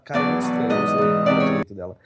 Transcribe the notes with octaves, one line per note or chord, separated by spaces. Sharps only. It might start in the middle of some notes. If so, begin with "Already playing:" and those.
E2 B2 F#3 D5
E2 B2 F#3
G#2 E3 D#5
G#2 E3
E2 C3 E3 D5
C#5